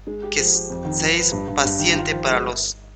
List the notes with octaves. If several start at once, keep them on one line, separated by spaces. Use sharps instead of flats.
G#3
G4
F3
G4
F2
D#3
F3
B4
G2
G2
G2
D#3
F4
F3
G#3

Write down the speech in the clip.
que seáis paciente para los